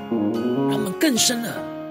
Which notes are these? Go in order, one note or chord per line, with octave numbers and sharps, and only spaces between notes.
A#2
G#2
A#2
B2
C#3